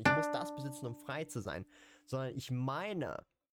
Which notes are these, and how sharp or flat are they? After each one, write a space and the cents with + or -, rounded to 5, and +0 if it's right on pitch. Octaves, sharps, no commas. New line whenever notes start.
D4 +10